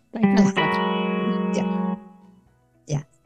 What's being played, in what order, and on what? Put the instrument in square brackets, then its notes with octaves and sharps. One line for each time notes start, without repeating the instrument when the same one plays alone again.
[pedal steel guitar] G3
F#3 G#3 F#4 A#4 B5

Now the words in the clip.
Ahí están las cuatro. Ya. Ya.